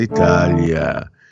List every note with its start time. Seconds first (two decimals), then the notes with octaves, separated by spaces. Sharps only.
0.10 D3 A3 A4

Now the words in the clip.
Italia